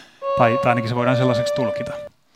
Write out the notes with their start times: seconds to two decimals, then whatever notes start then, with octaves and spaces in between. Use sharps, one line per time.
0.23 C#5
0.97 D5